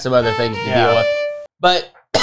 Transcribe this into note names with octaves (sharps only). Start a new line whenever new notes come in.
A4
A#4
D5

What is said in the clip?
some other things to Yeah. deal with. But